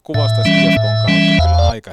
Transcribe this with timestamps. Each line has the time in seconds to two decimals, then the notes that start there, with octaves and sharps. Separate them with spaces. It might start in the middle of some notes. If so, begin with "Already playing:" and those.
0.14 A2 E5
0.45 E3 G3 C#4
0.77 A2
1.08 E3 G3 C#4
1.38 E2 F5
1.59 D5